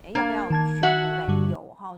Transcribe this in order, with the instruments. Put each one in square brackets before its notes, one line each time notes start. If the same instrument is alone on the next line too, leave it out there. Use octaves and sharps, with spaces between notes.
[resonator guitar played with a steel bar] A#3 [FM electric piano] D4 F5 G#6
[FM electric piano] D#3 A5 G#6
[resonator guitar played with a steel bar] F#4 E5 F#5
[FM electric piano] G2 D3 G3